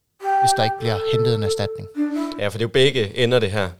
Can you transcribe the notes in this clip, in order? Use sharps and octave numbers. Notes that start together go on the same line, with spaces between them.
G4
A4
D4
E4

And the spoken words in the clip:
hvis der ikke bliver hentet en erstatning. Ja, for det er jo begge ender det her.